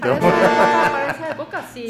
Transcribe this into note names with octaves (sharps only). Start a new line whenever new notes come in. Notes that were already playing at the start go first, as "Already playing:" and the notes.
A3 A#3 D4 F4 F#4 A4 D#5